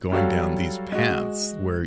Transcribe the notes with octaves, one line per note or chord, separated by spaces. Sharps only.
F#3 G3 F#4 A4 C#5 F5
G#3 F#4